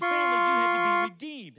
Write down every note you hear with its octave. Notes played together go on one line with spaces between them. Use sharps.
F4 C6 C#6